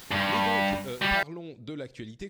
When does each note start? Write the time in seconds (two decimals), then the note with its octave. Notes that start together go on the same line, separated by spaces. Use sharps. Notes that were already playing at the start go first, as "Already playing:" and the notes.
0.11 G2
1.02 G3